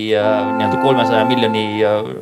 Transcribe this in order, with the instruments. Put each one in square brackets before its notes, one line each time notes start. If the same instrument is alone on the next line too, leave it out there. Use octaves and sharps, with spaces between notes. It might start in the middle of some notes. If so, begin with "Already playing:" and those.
[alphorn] C4 [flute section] F4 G5 A5